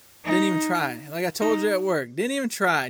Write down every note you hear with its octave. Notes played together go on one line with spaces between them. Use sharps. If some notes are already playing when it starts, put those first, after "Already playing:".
D#4
D#4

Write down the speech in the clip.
didn't even try. Like I told you at work, didn't even try.